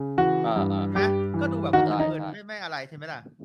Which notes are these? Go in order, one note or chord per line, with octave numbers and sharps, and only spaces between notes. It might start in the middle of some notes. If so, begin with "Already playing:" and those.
Already playing: C#3
E3 F#4
G2
G2 G4
E3
D#3 F#4
D#4